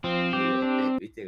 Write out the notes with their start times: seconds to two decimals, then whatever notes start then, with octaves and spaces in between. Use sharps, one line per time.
0.04 F3 C4
0.33 G4
0.62 D4